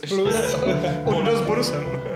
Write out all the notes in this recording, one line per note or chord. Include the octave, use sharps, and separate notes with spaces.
D2 A4
B4
D3 E5
F5
D2 G5
F5
F3 D5
B4
C2 B4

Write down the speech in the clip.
ještě Plus. Od do s bonusem.